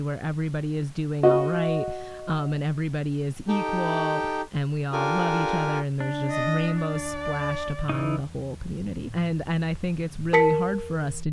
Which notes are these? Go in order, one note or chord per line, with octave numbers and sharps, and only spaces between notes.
F#4 D#5
D#4 G4 A4 G5
D4 F4 G4 A4 A#4 G#5
D4
D#5
D5
E3 D#4
A#4 A5 B6 C#7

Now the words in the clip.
where everybody is doing all right um, and everybody is equal and we all love each other and there's just rainbows splashed upon the whole community. And and I think it's really hard for us to